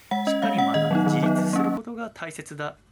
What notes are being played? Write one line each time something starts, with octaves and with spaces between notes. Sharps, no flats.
G#3 F#5
C#4 D#5
G#3 F5
C#4 F#5
D#3 D#5
F#3 B3 D#4
D#3
F#3 B3 D#4
F#3
A#3 C#4